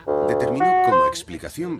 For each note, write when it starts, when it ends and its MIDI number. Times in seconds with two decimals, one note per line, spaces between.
0.07 0.55 38
0.60 0.89 66
0.92 1.08 72